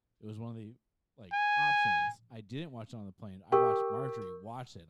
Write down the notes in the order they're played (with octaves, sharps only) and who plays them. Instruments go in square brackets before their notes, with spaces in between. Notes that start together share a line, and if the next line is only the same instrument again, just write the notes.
[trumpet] G#5
[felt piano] G4 [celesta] A#4 C#6 E6